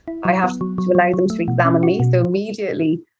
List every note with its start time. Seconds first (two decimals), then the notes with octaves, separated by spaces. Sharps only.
0.08 E4
0.25 F#3
0.44 B3
0.61 F#3
0.78 F#3
0.95 F#3
1.14 F#3
1.30 A3
1.48 B2
1.65 C#4
1.83 F#4
2.00 B2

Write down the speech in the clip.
I have to allow them to examine me. So immediately